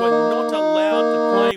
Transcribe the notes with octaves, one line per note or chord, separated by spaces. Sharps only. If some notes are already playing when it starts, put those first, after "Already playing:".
Already playing: A#3
D#4
D#4
A#3
G3